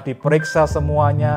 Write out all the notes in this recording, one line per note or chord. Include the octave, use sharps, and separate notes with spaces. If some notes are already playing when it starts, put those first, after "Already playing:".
D#3
G6
D2
E2
G#2
A#2